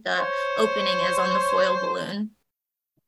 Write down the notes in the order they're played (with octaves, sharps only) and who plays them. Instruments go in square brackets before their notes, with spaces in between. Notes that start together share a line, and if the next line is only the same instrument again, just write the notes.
[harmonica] C5 C#5